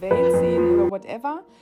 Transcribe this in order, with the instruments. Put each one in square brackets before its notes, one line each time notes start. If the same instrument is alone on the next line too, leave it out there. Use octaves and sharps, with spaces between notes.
[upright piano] F2 [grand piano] B4
[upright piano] F2
F3